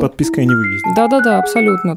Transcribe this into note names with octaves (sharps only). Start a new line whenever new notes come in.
E4
F6
C7
A5
G#5
F#6
F#5
G#4
C#7
E6